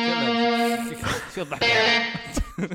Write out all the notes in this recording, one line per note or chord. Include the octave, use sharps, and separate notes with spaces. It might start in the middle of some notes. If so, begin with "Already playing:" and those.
Already playing: A#3
A#3
A3
A#3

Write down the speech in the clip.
شو هذا؟ شو- شو الضحكه هاي